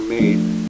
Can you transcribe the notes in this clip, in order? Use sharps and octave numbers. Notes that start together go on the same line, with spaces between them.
F3 A3 D4